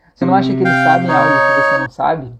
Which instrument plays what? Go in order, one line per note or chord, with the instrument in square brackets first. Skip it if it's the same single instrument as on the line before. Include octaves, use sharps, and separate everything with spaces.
[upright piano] C3
[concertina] F5 G5
D#4 C#5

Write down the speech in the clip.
Você não acha que eles sabem algo que você não sabe?